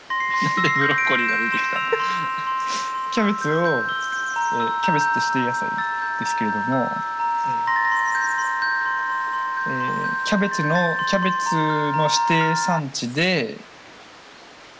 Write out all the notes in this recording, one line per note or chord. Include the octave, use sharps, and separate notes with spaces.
C6 A#6
C7
C6 A#6
E6 A#6
C7
A#6
G6
D7
G6 C7
E7
G6 D7
C6 E7
E6 F7
C6
C6
C6
C6
C6
E6
G6
G6
E6 G7
G6
A#5
E6
A#5 G6
G6
E6
E6
G6
E6 A6
G6
A#5
G6
E6
E6
A#5
A#5
C6 A#6
A6
A#6
C6
G6
C6
G6
C6
C6
C6
G6
C6
G6
G6
C6 A6
G6
G6 A6
C6
C6
A#5
F6
A#5
A#5
F6 A6